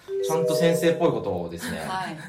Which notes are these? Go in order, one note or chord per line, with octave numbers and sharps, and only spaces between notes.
G4
B4
B4
D#5
A#4